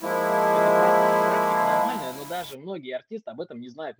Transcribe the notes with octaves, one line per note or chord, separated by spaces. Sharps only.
F3 G#3 A#3 E4